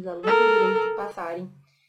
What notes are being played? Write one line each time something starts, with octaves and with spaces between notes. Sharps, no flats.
A4 A#4